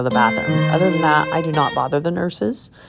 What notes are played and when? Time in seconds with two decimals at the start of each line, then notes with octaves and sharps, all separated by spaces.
0.11 A3 C5
0.46 D#3
0.82 D#3
1.54 A#4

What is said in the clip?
to the bathroom. Other than that, I do not bother the nurses.